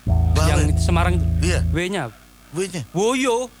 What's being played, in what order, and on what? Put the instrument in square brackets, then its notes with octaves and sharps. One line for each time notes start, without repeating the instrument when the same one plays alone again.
[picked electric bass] A1 E2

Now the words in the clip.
Bawen. Yang Semarang itu. Iya W-nya? W-nya Woyo.